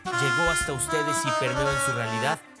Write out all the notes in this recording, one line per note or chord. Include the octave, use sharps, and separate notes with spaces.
F#4
F4
E4
E4
D#4
C#4
D4
C#4
A3